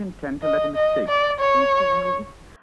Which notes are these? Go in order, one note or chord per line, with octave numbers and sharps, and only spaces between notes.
D#5
D#5
D5
C#5